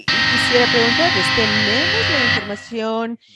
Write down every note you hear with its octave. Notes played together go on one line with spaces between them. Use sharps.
C4 D#4